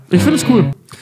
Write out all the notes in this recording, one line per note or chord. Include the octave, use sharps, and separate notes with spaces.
E3 C4
B3
C#3
A#3